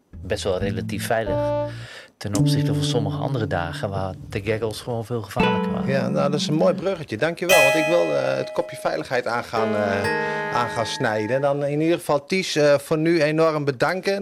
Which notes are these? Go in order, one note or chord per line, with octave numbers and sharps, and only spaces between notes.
E2
A2 F3
A#1 D4 F4
D3 C#4 D4
F#3 G#3 A4 B4
D#5 E5 G#5
G#3 A3
D#3 A#4 B4 A5 G#6 A#6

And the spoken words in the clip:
best wel relatief veilig. Ten opzichte van sommige andere dagen waar de gaggles gewoon veel gevaarlijker waren. Ja, nou, dat is een mooi bruggetje. Dankjewel. Want ik wil eh, het kopje veiligheid aan gaan, eh, aan gaan snijden. En dan in ieder geval Ties eh, voor nu enorm bedanken.